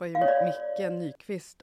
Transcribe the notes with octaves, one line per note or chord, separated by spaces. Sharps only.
F5
C#5
D5